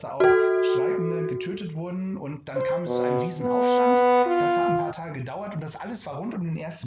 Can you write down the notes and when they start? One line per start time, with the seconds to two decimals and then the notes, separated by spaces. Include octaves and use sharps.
0.20 F#4 A4
2.56 C5
2.86 B2
3.41 B3
4.26 F4